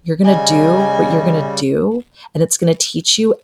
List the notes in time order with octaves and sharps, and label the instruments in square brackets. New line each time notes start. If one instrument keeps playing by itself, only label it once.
[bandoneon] C#3 G3 [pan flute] D#5 [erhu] G#5